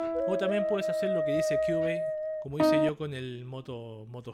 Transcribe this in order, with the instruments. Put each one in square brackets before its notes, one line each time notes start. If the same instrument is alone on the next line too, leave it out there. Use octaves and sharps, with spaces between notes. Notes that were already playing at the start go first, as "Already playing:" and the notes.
Already playing: [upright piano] E4
[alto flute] B4
C#5
C#5
D#5
D#5
[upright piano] D#4 [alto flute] D#5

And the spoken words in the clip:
O también puedes hacer lo que dice Cube, como hice yo con el Moto, Moto